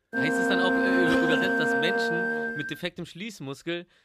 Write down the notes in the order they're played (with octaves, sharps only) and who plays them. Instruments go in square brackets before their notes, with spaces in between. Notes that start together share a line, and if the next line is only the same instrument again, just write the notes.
[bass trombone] A#3 [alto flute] C4 [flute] G6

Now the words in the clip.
heißt es dann auch äh, über- übersetzt, dass Menschen mit defektem Schließmuskel